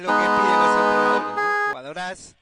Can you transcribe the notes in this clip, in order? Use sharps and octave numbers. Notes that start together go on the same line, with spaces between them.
G#3 B3 D#4 B4
G#4